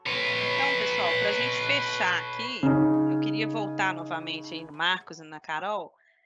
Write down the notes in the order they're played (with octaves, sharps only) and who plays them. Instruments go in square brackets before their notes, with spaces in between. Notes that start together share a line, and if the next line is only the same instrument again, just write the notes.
[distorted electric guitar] B4 C#5
[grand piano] C#3 D#4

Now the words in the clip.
Então, pessoal, para a gente fechar aqui, eu queria voltar novamente aí no Marcos e na Carol